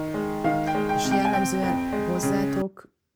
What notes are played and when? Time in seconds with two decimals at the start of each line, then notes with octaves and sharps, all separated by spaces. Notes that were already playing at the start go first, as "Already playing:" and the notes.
Already playing: D#3
0.14 G#3
0.44 D#3 F5
0.67 G5
0.75 G#3
0.89 G5
1.04 C3
1.11 G5
1.25 G#5
1.33 C4 G5
1.63 F2
1.93 G#3
2.23 C#3